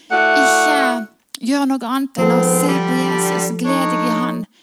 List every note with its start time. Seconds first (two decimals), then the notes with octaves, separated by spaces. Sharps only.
0.11 A3 E4 F#4 D5 F#5
2.18 G#2 F3 B3 C4 A4
2.69 D3 G3
3.65 D4 D#4 C#5